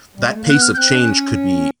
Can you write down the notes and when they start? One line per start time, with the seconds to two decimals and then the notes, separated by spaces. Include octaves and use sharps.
0.15 G3
0.24 G#3
0.33 A3
0.41 A#3
0.49 B3 F#6
0.62 F6
0.74 C4 G6
0.78 F#6
0.90 D4
0.98 C#4